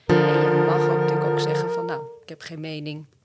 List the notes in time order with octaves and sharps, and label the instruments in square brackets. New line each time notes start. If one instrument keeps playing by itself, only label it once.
[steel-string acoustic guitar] D3 [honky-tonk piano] F3 [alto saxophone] A#4